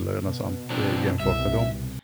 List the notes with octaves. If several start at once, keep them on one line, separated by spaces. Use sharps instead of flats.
B2
F3 C4 D4
C2 B2 E5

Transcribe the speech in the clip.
löner samt eh, jämfört med dem.